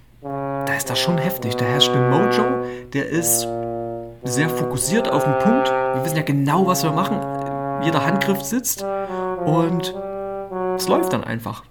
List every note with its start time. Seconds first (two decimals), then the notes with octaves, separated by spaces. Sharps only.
0.24 C#3
0.82 C3
1.39 B2
3.10 A#2
4.23 B2
4.80 C3
6.51 C#3
8.79 G3
9.07 F#3
9.36 F3
9.64 F#3
9.93 G3
10.50 F#3
10.79 F#3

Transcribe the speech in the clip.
da ist das schon heftig. Da herrscht ein Mojo, der ist sehr fokussiert auf den Punkt. Wir wissen ja genau, was wir machen. Jeder Handgriff sitzt und es läuft dann einfach.